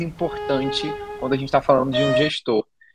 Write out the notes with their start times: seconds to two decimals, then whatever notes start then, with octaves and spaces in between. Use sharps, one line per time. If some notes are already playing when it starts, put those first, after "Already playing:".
0.21 G#4
1.94 D#5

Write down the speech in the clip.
importante quando a gente está falando de um gestor,